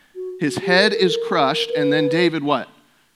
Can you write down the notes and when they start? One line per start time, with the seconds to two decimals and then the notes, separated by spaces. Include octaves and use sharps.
0.15 F#4
0.46 F#4
0.61 G4
0.77 A#4
0.92 A4
1.08 A#4
1.69 B4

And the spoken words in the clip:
His head is crushed, and then David what?